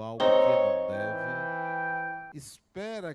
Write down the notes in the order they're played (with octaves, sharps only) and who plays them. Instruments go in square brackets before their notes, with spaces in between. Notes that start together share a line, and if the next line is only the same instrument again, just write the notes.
[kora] C4 D#4 [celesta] C5 G7 [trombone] C#5
[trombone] E3 [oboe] G5